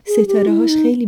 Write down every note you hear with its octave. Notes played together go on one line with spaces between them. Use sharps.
G#4
G4
E4
D#4